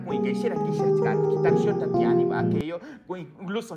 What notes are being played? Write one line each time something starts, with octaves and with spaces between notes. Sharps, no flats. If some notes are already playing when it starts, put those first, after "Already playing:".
Already playing: C3 G3 A#3
C3 G3 A#3 G#4
D#3 G#3 G#4
G4
D#3 G#3 A#4
G#4
G4
G4
C3 F3 A#3 G#4
G4
C3 F3 A#3 F4
A#2 F3 G#3